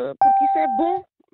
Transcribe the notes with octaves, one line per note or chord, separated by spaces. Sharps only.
G5